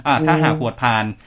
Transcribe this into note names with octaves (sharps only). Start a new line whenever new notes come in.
D#3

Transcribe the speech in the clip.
ถ้าหากโหวตผ่าน